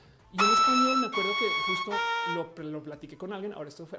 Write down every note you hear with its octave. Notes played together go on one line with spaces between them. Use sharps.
E6
C#6
A#4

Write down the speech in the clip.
Y en español me acuerdo que justo lo, lo platiqué con alguien, ahora esto fue